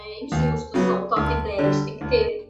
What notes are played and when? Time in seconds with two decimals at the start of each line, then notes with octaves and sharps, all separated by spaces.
0.32 D#2
0.74 C#3 F#3 B3
1.16 D2
1.59 D3 G3
2.01 D2